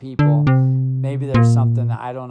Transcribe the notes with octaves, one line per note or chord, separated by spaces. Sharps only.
D3
C3
A#2